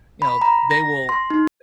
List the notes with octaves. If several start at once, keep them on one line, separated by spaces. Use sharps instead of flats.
B5
A#5
A#6
C6
D#4